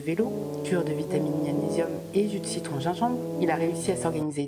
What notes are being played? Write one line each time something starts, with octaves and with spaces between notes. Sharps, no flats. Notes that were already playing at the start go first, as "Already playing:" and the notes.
F#2 D3 G#3
F#2 E3 F#3
G#3
G#2 E3
A3
G#2 E3
D4
E2 B2